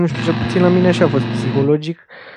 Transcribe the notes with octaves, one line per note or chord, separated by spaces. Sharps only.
C#2 A#2